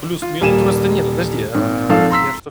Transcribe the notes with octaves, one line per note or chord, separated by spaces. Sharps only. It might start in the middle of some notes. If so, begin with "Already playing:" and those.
F4
D#1 G3 A#3 G#5 D#7 E7
G#1
G#1 F3 A4 F5 A5
A#5 C6 E6 B6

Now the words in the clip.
плюс-минус. Просто нет, сказать. подожди, а, я что